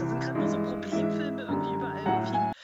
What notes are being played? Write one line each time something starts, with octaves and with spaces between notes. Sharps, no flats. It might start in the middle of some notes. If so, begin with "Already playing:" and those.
Already playing: C2 C3 E3
G2 E3 G#3
G#2 E3 G#3 E5
F#2 D3 G3
A2 F#3 F#5
G#5